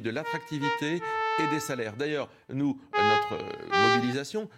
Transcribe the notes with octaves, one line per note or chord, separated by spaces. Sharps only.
A#4
A#4
A4
G#4
G4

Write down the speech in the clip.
de l'attractivité et des salaires. D'ailleurs, nous, notre euh, mobilisation